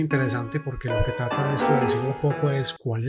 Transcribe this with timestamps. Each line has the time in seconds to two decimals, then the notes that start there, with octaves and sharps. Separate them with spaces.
0.11 C#4
0.88 D#4 B4
1.31 G2 D3 D5 A5
1.59 A#3 B3 G4 A4
1.81 G#4
2.30 E3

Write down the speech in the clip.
interesante porque lo que trata esto de decirlo un poco es cuál